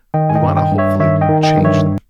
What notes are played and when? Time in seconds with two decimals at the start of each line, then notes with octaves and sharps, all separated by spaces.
0.14 D#3 D#5 G5
0.30 G#5
0.35 D#5 G5
0.43 G2
0.57 D#5 G5
0.71 G2
0.78 C#5 E5
1.00 D#3 C#5 E5
1.21 D#5 G5
1.29 D#3
1.43 D#5 G5
1.57 G2
1.65 C#5 E5